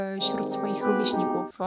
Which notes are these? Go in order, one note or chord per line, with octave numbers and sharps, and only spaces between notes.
G#2 D#3 G3 C4 D#4 G4
D#4 G4
B1 B2 G#3 C4 G4 B4
D#4 G4